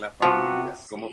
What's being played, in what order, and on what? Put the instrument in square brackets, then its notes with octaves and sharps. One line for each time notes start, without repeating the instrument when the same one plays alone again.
[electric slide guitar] C3 B3 [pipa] F3 [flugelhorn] F#4